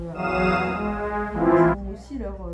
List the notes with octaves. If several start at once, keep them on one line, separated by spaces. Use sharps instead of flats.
E2 F#3 F5 D#6 E7
G#3
E3 F3 C4 E4 F4